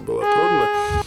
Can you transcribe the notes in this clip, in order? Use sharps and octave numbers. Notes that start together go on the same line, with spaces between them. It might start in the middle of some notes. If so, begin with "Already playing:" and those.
G#4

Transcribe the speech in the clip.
была продана.